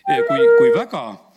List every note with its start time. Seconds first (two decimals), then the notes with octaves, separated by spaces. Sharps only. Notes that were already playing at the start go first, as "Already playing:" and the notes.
0.07 G5
0.17 A#4
0.27 E5
0.38 A#4